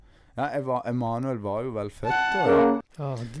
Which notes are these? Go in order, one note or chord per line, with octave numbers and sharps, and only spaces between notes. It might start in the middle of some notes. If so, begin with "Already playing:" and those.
F#5 A5
C#3 A#3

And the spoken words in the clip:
Ja, var, Emanuel var jo vel født da, ja. Ja,